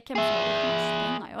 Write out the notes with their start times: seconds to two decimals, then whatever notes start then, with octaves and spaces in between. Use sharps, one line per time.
0.16 G#4 E5